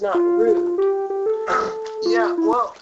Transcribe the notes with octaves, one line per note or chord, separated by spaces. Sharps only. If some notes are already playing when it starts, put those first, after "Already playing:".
F4
F4
G4
G4
A4
F4
E4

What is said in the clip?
not rude Yeah, well,